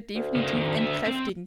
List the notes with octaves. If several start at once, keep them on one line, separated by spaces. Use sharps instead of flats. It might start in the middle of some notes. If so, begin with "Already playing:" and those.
D2
C#3 A#3
F2 D#3
D3 E5
C4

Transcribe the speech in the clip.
definitiv entkräftigen